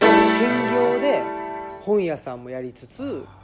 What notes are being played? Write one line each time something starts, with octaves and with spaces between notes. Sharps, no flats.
G3 A3 E4 A4